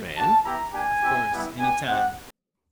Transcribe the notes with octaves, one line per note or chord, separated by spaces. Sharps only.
A#3 D4 F#4 A5
B3 E4 G4 A#5
A#3 D4 G4 G#5
C4 E4 G4
G3 B3 E4 G4
B3 D4 G4 G#5
C4 D#4 G4 F#5